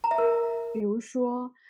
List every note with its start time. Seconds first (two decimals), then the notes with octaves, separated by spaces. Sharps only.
0.04 A#5
0.11 E5
0.18 A#4